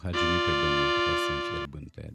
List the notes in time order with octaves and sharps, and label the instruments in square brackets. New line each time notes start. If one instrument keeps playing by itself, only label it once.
[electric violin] F4 D5